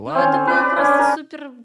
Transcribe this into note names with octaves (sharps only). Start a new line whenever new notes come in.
C4 C#4
B4 D5
C#4 D4
A#4